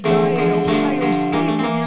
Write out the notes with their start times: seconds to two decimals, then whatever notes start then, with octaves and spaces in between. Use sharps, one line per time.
0.04 E2 D3 F3 A3
0.36 E2 D3 F3
0.68 G2 D3 F3 A3
1.01 G2 D3 F3
1.33 G2 E3 A#3
1.48 A3
1.59 C4
1.64 E3 A#3